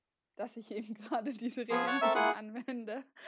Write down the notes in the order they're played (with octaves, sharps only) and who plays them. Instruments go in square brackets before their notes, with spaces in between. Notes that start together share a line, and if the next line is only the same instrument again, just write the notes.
[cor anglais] F3 [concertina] B3 [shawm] G#4
[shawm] C#5 [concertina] F#5 A5
[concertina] C4 A#4 C#6 [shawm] A4 [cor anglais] E5
[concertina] A#3 E4 F4 [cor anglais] G#4 [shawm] F#5